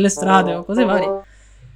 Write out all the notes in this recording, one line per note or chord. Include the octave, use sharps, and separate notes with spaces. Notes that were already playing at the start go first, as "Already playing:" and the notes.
D3
D#3
D3
F#3
F#3
G3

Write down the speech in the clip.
le strade o cose varie.